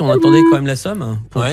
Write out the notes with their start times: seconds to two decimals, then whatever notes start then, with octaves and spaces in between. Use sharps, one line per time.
0.08 D5
0.14 G4
0.21 E4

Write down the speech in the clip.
On attendait quand même la somme pour Ouais.